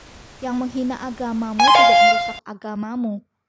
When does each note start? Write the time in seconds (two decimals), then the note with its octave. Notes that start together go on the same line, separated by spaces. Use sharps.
1.60 G#5
1.68 C6
1.76 F5